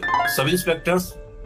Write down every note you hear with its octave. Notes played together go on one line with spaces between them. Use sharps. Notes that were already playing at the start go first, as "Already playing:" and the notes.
A6
C6
B5
F5
G#6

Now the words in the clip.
sub inspectors.